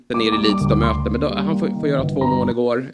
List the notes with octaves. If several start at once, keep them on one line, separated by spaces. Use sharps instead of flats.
A#3 D6
D6
G3
D6
D2
D6
D3 C6
A#3
G3
A#3
D#3
G1
G2 A#5